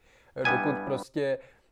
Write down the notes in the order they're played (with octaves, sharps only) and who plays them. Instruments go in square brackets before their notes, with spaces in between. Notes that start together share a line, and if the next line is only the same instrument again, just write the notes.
[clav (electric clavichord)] G2 G3 B3 E4 G#5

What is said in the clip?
Dokud prostě